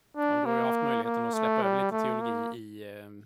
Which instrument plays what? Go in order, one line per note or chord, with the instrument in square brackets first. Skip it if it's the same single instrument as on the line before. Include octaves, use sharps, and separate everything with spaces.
[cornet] D4
A#3
A#3
A3
G3
A3
A#3